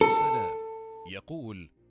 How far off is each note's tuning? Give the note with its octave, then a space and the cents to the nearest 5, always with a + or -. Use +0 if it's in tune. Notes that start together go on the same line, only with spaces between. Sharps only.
A4 +20